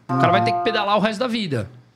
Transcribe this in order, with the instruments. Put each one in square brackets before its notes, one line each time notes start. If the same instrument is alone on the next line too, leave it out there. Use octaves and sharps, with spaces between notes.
[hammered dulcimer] F3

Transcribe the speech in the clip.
O cara vai ter que pedalar o resto da vida.